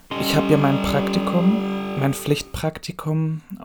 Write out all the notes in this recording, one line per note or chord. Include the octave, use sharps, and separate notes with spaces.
G3 C#4 G4 A4 D#5 C6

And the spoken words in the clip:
ich habe ja mein Praktikum, mein Pflichtpraktikum,